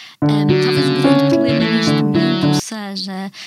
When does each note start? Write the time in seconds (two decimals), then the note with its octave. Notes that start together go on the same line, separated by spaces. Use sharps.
0.22 D3
0.49 D3 F#3
0.76 C#3
1.04 C#4
1.31 E4
1.49 D3
1.59 E3 A3
1.87 D3
2.14 F#3 E4
2.43 D3